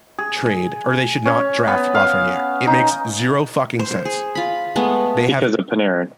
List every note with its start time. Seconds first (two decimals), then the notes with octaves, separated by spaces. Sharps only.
0.18 G#4
1.26 C#4
1.67 B3
1.95 F5
2.67 D#4
3.79 C5
4.05 G#4
4.35 F4 B5
4.76 G#3 A3 B3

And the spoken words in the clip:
trade or they should not draft Lafreniere. It makes zero fucking sense. They have because have of Panarin.